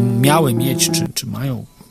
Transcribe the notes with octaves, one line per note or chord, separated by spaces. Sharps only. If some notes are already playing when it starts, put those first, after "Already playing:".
Already playing: G3
F3
E3
E3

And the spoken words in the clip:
miały mieć, czy, czy mają